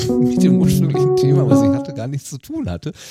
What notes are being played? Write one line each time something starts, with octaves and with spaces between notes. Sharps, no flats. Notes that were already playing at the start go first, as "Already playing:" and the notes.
Already playing: F#4
B3
F#3
C#3
F#4
C#3
C#4